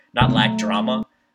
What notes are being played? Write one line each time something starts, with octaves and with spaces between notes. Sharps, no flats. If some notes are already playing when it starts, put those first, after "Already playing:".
C3 A3
B3
F#3 A3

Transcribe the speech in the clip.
not lacked drama.